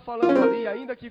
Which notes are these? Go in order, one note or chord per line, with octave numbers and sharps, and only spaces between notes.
F4
C#4
C4
A#4